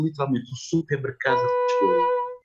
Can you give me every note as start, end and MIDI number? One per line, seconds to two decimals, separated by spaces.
1.29 2.33 71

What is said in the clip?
literalmente o supermercado religioso